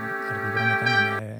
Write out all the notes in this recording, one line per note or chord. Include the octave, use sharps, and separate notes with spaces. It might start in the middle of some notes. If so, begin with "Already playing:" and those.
Already playing: A3 C#4 G4
G5
G5